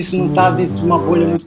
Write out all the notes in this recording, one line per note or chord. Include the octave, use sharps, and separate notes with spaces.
D3
A2
B2
G2